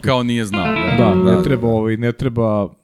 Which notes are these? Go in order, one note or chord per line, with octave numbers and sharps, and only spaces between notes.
F4
A3
E4
A#3
F#3